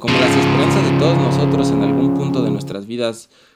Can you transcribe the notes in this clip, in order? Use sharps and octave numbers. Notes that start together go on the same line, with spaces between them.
C#3 F3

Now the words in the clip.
Como las esperanzas de todos nosotros en algún punto de nuestras vidas